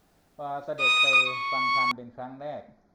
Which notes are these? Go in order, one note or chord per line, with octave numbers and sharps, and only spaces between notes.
D#6
C#6